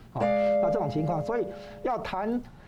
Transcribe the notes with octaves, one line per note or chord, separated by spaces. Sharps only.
G#3 D5 F5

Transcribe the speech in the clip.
啊，那这种情况，所以要谈